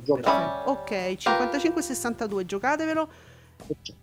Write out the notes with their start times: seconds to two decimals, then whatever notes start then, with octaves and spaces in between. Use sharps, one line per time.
0.26 G3 C#4 E5 B5
1.26 F4 G4 A#4 B4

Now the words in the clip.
Perfetto. Ok, 55-62, giocatevelo.